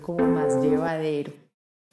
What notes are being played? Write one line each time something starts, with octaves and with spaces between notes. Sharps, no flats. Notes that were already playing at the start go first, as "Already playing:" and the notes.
C4 A4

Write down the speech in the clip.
como más llevadero